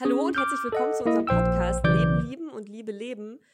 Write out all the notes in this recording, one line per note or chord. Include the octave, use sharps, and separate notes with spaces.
C#4 G#4
D6 F6 G6
A4 D#5 F#5
A#3 E4 D#5
A#1 C5 G5 E6
B1 C#3 E3 D5 D6 G6